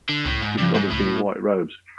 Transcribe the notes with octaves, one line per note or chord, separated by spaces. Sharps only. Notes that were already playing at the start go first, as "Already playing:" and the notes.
D3
C#2 A2
G#2
G2 C#3 F3
G#2
C#2 A2